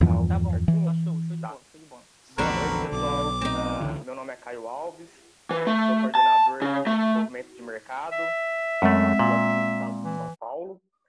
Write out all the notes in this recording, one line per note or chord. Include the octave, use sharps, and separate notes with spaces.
E2 G2 E3 F3
E3
A#1 E2 D3 C4 F#4 A#4 B4
B1 D6
C4 D#4
C#2 D3 E3
E3
A3
A5
C#3
A3
E5
F#2 G#3 A3 C4 F#5
A#2
E3